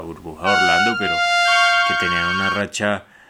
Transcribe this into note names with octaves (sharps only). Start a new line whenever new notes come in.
F#5 F6
F5
C#6 F6 G6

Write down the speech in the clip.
burbuja Orlando, pero que tenían una racha